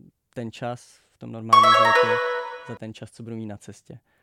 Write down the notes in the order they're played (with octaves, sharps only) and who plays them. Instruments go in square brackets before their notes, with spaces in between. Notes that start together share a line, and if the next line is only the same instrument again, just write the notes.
[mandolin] C#6
E5
C#5
A#5
B4